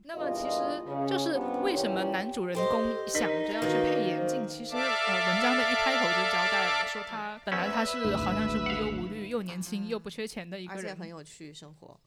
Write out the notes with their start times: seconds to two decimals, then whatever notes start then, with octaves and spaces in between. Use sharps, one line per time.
0.15 E2 G2 A#2 F4 D#5
0.86 C#3
1.31 G2 C3 B3 C#4 D4 F4
1.71 A#2 E3 C#4 G4 C#5
2.55 G4 A4 C5 D#5
3.15 D#4 A#4 B6
3.62 F#2 D#3 A#3 B4
4.16 C5
4.71 A4 D5 E5 F5 A5 D6
7.52 E2 C4 C#4 B4 E5
8.05 G#1 D2 G#2
8.66 F5 F#5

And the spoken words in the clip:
那么其实就是为什么男主人公想着要去配眼镜？其实呃，文章的一开头就交代了，说他本来他是好像是无忧无虑、又年轻、啊、又不缺钱的一个人，而且很有趣生活。